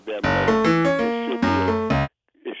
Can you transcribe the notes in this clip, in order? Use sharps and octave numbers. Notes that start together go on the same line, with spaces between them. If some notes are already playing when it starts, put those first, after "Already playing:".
F#1
A3
E3
C#4
A#3
F#2
A3
C#2